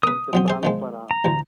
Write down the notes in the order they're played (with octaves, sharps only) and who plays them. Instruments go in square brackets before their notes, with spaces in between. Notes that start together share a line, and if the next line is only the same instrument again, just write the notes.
[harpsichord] A#4 B4 [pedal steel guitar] D#6
[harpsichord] F2 F#3 C4
G#4 C5
D#3 F3 G#3
[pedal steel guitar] A#5
[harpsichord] A1 D2